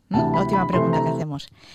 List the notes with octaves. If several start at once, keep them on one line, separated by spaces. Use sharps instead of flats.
D2 C3 E3 A5
B5
B5
C3 E3 A3 C4 C6
A#5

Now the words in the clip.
la última pregunta que hacemos,